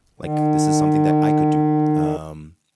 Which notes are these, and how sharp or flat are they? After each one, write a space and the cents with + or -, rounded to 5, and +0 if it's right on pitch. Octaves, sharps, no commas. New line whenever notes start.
D#3 -40